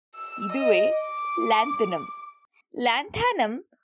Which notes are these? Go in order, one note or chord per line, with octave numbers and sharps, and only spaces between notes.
E6
D#5
D6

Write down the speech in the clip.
ಇದುವೇ ಲ್ಯಾಂಥನಮ್ ಲ್ಯಾಂಥಾನಮ್